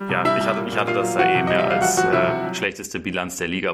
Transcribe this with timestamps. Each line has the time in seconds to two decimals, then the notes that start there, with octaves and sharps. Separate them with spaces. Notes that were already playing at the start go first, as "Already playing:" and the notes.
Already playing: G3
0.09 C3
0.25 G3 E4 E5
0.41 G3
0.56 A#2
0.72 A#2
0.87 A#2 F4 F5
1.03 F#3
1.19 E3 F#4 F#5
1.35 C3
1.47 G3 D#5
1.59 E5
1.66 G3 F5
1.81 F3 F#4 F#5
1.97 F3 F#4 F#5
2.13 C3 E4 E5
2.28 C3
2.44 F#3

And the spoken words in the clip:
Ja, ich hatte ich hatte das da eh mehr als äh, schlechteste Bilanz der Liga